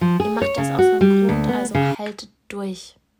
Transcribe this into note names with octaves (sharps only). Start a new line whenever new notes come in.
F3
G#4
C#5
C#3
F#4
G3
D2
B3
C#3